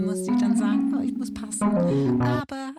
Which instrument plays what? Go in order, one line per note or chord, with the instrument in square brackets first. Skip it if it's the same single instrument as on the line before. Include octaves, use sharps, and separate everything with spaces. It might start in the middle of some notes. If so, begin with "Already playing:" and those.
Already playing: [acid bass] F#3
[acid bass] G#3 [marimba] B3
[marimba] A#3
C#4
C#4
[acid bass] G#3 [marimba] B3
[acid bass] F3 [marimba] C#4
[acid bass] C#3 [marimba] C#4
[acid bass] B2 [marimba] B3
[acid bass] B2